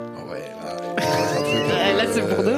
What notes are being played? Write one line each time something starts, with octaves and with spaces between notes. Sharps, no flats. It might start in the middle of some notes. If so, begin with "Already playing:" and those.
Already playing: A#2 D4
A3
F3 D4
D3 D#3 D#4
D#2 D4
A#3 D4
D#3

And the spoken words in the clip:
Ah ouais, là, il se passe un truc un peu, là, c'est pour de euh,